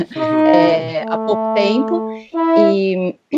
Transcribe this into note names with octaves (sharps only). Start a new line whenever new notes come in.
D#4
A3
E4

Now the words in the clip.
é, há pouco tempo e